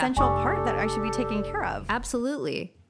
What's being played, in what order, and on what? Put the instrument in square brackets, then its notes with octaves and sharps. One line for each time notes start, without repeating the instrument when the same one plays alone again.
[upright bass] F1 [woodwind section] D4 G4 A4 [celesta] G#5 C#6 D#6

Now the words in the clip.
essential part that I should be taking care of. Absolutely.